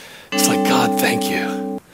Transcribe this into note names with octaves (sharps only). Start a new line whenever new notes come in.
G3 C4 D4 A4 C#5 G5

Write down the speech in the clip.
It's like, God, thank you